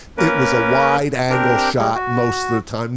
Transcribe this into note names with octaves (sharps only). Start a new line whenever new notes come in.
A#3 C#4 A#4 B4
C4 D4 G4 A#4
G3 G#3
F#4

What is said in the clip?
It was a wide angle shot most of the time.